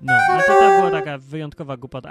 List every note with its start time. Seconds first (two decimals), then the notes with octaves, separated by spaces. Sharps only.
0.08 F#5
0.18 G5
0.29 F#4
0.39 C#5
0.49 G4